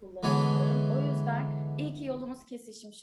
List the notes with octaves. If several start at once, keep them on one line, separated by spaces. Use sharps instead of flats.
D3 E3 G#3 B3 C#5